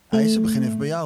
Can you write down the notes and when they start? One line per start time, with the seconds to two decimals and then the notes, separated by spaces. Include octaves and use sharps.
0.13 A3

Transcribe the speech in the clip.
IJse, begin even bij jou.